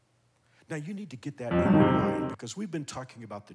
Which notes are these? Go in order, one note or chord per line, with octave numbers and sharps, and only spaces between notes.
F2
F#2
G2
D#3
C3